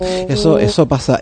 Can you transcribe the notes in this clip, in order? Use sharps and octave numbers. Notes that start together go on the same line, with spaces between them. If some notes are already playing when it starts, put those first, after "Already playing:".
Already playing: F#3
G#3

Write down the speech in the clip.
Eso, eso pasa.